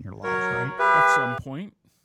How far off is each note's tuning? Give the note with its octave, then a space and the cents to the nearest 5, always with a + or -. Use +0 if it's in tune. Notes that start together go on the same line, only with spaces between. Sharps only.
F#3 +0 A#4 +0 C#5 +0
G4 +35 B4 +0 E5 +30